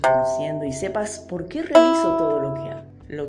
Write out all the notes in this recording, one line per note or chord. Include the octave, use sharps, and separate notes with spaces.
C3
E4